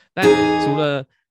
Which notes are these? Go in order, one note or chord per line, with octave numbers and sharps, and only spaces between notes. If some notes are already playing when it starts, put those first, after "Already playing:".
E2 D#4 G#4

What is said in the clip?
但除了